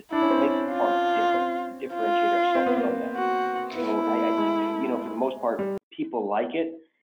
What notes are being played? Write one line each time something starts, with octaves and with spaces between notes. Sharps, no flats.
D4 E4
C#4
C4
C#4
F4
C4
F4
C4
B3
A#3
B3
F#4
B3 E4
A3
G#3
G3